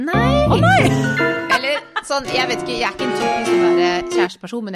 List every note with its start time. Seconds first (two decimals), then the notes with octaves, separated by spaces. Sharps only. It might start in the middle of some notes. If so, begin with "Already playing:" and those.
0.13 C#2 C4 F5 D6
0.47 A#1 A2
0.78 C#3 A3 C4 C5
1.04 F#6
1.17 E4 A#4 F6 A6 C7
2.25 F2 D3 F#3
2.99 D3 G#3 D#4 F#4 G#4
3.20 A#3 A#4 C#5 E5 G#5
3.45 A3 C4 F4 A4 E5
4.11 F4 A#4